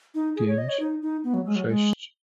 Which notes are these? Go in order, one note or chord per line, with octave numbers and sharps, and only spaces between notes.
D#4
G#4
C#5
D#5
C#5
D#4
D#4
B3
F#3
G#3
F#3
G#3